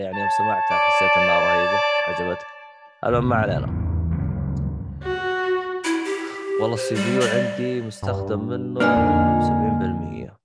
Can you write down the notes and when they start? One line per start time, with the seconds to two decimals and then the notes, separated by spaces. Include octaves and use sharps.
0.15 C#5 A5
0.70 D5 D6
3.11 D1 A1 C#3
3.28 G2 A3 B3 C#4
3.47 D2 A#2 C#3 G3
3.66 G#1 E2 E3
4.11 D2 G2 C#3 F#3
5.03 F#4
5.84 E4
6.04 G4
6.76 C5
6.95 G3
7.21 D5
8.03 G2
8.80 A#3 D4 D#4 G#5 F6
8.97 F2 A#2 D3